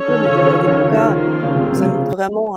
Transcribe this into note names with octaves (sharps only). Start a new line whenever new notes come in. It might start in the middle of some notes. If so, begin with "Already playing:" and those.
Already playing: C#4 A4 C#5
D#3
C#3
D#3
F3
D#3
C#3
D#3 F3 A#3 F4
C#3
C3
C3
C#3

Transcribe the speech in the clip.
peu, mais de la démoca. Je vous invite vraiment